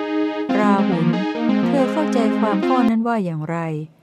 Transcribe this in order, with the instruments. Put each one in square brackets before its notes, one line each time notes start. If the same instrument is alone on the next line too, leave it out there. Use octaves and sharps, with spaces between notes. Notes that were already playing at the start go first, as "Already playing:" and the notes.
Already playing: [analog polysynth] D#4 G#4
C4 F4
G#3 C4
G#3 C4
F3 A#3
D#4 G#4
A#3 D#4
G#3 C4
F3 A#3
G#3 C4
D#4
C4 F4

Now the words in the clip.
ราหุลเธอเข้าใจความข้อนั้นว่าอย่างไร